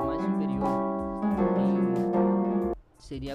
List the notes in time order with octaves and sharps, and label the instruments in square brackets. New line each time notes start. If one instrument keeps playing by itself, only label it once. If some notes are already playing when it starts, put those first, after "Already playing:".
Already playing: [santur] C#4 E4 G4
[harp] F#3 G3
[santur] C#4 E4 G4
[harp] G#3
G3
[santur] F3 A#3 D4 F#4 [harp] F#3
[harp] G3
F#3
G3
[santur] F3 A#3 D4 F#4 [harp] G3
[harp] G3
G#3